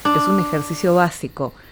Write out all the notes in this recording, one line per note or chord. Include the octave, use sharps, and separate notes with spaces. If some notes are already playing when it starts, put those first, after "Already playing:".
D4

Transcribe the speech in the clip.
Es un ejercicio básico